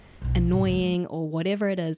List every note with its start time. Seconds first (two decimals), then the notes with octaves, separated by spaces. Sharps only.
0.22 B1 B3
0.52 G#2 C#3
0.68 G#3 B3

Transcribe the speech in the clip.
annoying or whatever it is.